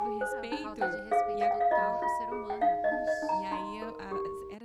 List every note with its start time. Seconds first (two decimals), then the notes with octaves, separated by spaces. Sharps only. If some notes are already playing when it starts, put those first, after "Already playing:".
Already playing: G#4 G#5
0.21 C5
0.52 D#4
0.81 C5 G5
1.11 G#4 F5
1.41 G#4 F5
1.51 G5
1.60 F5
1.71 F4 D#5
2.02 F4
2.32 G#4
2.50 G5
2.61 D#4 F5
2.84 D#5
2.92 D#4
3.07 D#5
3.22 D#4
3.29 A#5
3.51 D#4 C6
3.82 A#4
4.11 G4